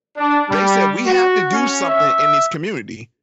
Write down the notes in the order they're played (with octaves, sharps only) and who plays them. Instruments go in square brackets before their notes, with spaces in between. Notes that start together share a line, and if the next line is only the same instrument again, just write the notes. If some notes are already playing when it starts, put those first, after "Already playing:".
[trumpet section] D4
G3
F#4
C#4
E5